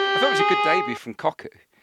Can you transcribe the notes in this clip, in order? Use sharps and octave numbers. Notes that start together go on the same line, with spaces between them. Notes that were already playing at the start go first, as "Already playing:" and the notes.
Already playing: G4
G#4